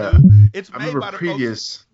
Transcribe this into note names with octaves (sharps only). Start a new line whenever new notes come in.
E2
C#3
F#3
G#2